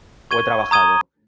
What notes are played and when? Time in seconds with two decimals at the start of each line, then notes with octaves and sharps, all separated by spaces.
0.31 C#6 G#6 D#7 G7
0.71 A#5 D#6 G#6 D#7 G7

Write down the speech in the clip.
o he trabajado.